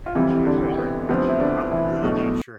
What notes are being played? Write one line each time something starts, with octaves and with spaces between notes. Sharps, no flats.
F4
F2 C3 E3 G3 E4
D3 D4
B3
D2 C3 F3 B3 C4
E4
D3 D4
E3 E4
B1 B2 A3